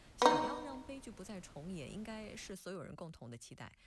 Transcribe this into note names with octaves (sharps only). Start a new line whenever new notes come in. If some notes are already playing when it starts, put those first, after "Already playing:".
B3 D#4